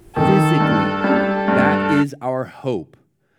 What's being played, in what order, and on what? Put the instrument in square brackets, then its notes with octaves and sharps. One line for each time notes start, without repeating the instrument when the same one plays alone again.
[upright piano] D#3 [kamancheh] A4
[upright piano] G2
[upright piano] G3 [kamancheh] A4
[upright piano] G2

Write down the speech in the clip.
physically, that is our hope.